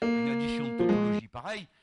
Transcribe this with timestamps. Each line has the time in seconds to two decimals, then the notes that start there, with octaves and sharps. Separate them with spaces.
0.02 A#3
0.79 F3
0.89 G#3